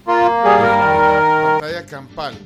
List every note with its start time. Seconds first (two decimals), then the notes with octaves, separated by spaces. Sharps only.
0.07 A#3 F4
0.44 G3 G#4
0.62 A#4
0.81 D#3